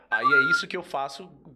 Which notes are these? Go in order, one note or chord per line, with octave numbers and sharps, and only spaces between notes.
G6
D6
F6